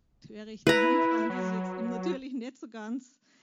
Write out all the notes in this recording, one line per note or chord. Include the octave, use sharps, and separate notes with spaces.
E4 B4 A#5
F#3